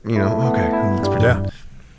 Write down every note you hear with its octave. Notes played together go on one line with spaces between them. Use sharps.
A3 E4
B3
E4
G2 G3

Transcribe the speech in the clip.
you know, okay, it looks pretty. Yeah. good.